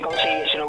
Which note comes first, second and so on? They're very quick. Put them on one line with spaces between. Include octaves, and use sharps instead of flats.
F5 G5 E5 C#5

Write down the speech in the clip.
consigue. Si lo